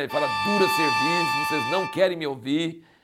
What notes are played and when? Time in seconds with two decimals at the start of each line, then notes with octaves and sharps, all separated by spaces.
0.11 A5 D6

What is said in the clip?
ele fala dura serviço, vocês não querem me ouvir,